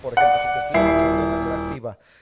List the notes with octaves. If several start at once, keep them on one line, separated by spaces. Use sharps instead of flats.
D5 F#5
D#1 E4 C7